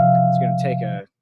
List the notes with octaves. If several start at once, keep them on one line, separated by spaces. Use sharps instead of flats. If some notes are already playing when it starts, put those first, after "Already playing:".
Already playing: C3 F3 E5 F5